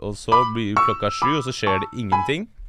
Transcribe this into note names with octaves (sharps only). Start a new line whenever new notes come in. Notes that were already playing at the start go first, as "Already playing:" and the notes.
B5 D6
C#6 E6
B5 D6
A5 C#6
G#5 B5